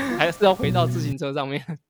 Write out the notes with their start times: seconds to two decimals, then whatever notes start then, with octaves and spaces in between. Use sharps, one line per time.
0.02 D6
0.63 B2 F#3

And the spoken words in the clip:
还是要回到自行车上面。